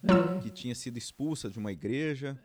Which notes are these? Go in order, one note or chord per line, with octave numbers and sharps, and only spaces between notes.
F#3 F4 E6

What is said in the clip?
É, Que tinha sido expulsa de uma igreja.